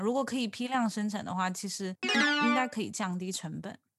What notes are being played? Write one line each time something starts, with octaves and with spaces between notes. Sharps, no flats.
F#4
G#4
C#4
D4